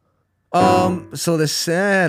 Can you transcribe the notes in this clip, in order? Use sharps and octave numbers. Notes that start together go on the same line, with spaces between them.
A1 G2 F#3 B3 E4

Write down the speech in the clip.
Um, そうですね。